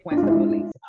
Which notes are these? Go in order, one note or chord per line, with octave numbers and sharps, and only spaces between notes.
D4
F4
G#3
E4